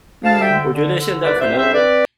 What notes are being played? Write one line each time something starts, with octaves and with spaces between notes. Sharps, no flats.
D2 F5 A5
E5 G5
D3
D3
D3
C2 B4 D5
C5 E5
C4
C5 E5
C4 B4 D5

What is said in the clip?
嗯，我觉得现在可能